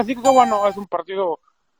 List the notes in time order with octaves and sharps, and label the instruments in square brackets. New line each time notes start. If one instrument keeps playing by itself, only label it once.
[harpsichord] G5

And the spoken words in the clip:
Así que bueno, es un partido